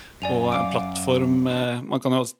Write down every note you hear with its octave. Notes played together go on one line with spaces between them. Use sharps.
F#2 D5 G#5 F7
F5 D6 D7
D4 C5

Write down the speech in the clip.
og en plattform eh, Man kan jo